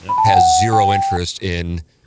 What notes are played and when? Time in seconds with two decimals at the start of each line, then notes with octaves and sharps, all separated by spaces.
0.09 B5
0.18 A5
0.27 G5
0.34 F#5
0.73 G5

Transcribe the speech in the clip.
has zero interest in